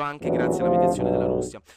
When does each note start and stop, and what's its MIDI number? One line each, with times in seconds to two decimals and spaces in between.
0.22 0.53 33
0.22 0.53 40
0.22 0.53 46
0.22 0.53 52
0.22 0.53 54
0.22 0.53 62
0.58 0.94 33
0.58 0.94 38
0.58 0.94 48
0.58 0.94 53
0.95 1.43 35
0.95 1.43 43